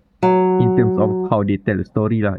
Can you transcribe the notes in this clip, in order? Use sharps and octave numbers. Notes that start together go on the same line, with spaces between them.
F#3